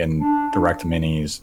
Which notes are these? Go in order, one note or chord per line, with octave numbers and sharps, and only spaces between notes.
D4